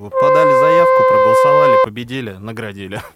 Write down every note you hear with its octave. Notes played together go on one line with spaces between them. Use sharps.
C5